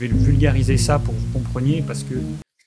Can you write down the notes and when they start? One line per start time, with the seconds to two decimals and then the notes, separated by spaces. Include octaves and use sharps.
0.12 G#1 E2 B2 C4
0.70 A#1 A#2 F3
1.65 C#3 G#3
2.16 D2 D#3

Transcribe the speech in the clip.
vais vulgariser ça pour que vous compreniez, parce que